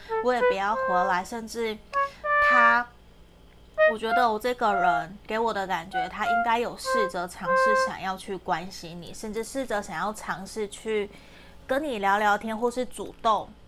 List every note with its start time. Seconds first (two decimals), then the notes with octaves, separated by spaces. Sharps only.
0.11 A4
0.41 B4
0.72 C5
1.95 C#5
2.26 D5
3.79 D#5
4.10 F5
4.71 F5
5.94 F#5
6.25 F5
6.86 C5
7.48 C5